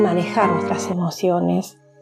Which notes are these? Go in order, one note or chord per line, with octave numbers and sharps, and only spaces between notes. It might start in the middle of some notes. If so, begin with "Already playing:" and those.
Already playing: A#2 G#3
G2 G3 A#3 C6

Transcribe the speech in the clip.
manejar nuestras emociones,